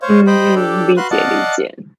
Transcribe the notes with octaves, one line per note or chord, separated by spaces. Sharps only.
C5 C#5 F5
C5 D#5 G5 B5
D4 G4 A4
F#4 B4 F5 C6 F#6
D5 D#5 F5 F#5 A5